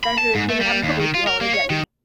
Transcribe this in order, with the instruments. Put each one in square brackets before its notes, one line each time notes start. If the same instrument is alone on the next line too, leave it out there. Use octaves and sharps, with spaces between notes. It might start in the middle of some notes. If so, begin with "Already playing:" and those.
[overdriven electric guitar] B5
A5
G#2
A3
G3
D#2
D#3
F4
A#4
A#3
C#5
D#3